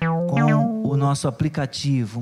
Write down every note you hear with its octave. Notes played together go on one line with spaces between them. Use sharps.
E3
F3
A#3
A3
A#3
A3
D3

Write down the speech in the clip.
com o nosso aplicativo.